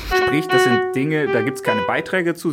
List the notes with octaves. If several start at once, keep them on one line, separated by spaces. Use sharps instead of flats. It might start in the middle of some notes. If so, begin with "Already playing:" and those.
F#4
F#4
G4
B4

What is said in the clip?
Sprich, das sind Dinge, da gibt es keine Beiträge zu.